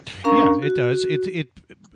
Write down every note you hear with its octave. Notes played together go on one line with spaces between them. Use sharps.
C#4 D4 A#4 F5 A#5 C#6
F#4